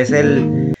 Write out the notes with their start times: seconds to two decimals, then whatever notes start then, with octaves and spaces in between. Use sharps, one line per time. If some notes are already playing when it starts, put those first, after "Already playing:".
0.09 G#2
0.23 A#3
0.38 D#3
0.52 C3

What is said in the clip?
es el,